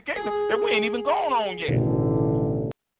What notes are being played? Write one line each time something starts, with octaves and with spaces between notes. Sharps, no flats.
G#4
A1 B2 D3 D#3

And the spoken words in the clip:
kingdom that we ain't even gone on yet.